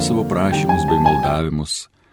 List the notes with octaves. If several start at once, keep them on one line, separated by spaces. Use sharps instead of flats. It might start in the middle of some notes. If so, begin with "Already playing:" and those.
Already playing: F2 D3 F3 A#3 F5
F#2 D#3 G3 G5
G#5
A5
G#5
G5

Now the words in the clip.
savo prašymus bei maldavimus,